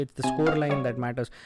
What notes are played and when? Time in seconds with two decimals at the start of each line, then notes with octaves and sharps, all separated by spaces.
0.23 C3 G#5
0.46 D#3 F5
0.70 G3 C#5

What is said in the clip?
it's the score line that matters.